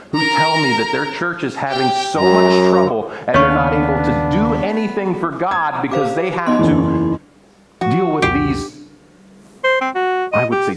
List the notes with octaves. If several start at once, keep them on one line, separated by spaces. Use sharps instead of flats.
A#4 A#5
G4 G5
F#2 A#5
D#2 C#3 B3 D4 B4 C#5 F5 C#6
G#6
G4 C5 F5 D6
B3 D#4 D#5 C6
F#1 E2 E4
F3 F#4
C2 F2 A#2 G4
C5
C4
F#4
D#5
G4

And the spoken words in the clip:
who tell me that their church is having so much trouble and they're not able to do anything for God because they have to deal with these, I would say,